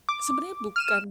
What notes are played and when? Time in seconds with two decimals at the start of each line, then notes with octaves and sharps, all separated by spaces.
0.09 D6
0.76 F6 D#7 E7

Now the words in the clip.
sebenarnya bukan